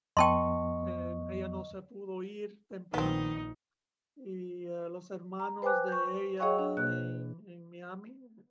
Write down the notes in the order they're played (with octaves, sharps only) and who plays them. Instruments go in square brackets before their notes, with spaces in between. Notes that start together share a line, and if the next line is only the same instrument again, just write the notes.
[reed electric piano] F2 F3 B3 [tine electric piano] D#5 C#6 [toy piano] G5 A5 C6
[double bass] A#1 [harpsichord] D#3 [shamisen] B3 C4 [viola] D#4
[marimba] A#5
B4 C5 G5 G#5 D6 F#6
C#6 G6
G#4 C#5 D#5 F5 G5 C#6
D4
B2 A#3 F#6